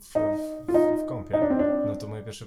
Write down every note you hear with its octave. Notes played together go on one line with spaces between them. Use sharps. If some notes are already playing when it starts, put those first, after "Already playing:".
D#4
F4
D#4
D#4
D4
C4
D4